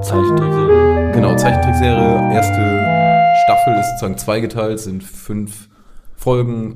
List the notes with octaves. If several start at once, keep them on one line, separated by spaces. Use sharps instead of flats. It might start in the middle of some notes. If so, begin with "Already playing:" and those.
Already playing: G2
F4
D#3 G#3
G4
E2 G#4
D5
B2 G3 A#3 D#4
D5
G#5
E2 G5
B2 G3 A#3 D#4
G2 F5
E3 A3